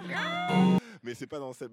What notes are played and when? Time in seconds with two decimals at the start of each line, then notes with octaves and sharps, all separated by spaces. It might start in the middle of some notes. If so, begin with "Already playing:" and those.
Already playing: F3
0.16 D#4
0.48 C#2 C3 D#3 F#3